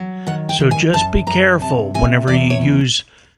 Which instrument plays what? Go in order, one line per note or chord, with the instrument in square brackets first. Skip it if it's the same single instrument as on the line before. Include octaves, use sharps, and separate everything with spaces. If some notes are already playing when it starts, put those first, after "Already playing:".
Already playing: [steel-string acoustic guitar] F#3
D#3 F#5
G5
D#3
G#5
F#2 A5
F#2 A#5
C3 A5
C3 G#5
E2 D5
C#5
E3